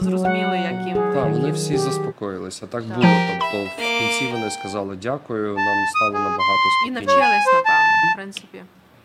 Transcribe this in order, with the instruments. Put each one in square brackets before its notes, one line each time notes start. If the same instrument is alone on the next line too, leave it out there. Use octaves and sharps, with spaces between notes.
[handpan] F#3
F#5
G#4
D#3
G4
[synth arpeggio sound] F3 A#5 D#7 [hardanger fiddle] G4 A#4
[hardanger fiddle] E5 [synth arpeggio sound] B5
[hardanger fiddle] A#3 D6
G5
[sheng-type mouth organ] A5
D#6
G#4
C6
C#5
G#5
C5
A5